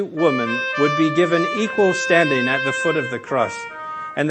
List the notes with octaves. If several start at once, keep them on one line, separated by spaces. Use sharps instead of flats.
D5
C5
D5
D5
D5
C5
A#4
D#4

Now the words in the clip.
woman would be given equal standing at the foot of the cross and